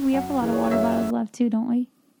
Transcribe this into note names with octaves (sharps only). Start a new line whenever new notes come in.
F#2 F#5
E3 G#3
C#5
C#5
F#2 E5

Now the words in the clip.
We have a lot of water bottles left too, don't we?